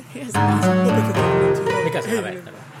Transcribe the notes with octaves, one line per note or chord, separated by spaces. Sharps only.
G#2 D3
F#3
A2 D4
F2 C3 D#3
A#4 B4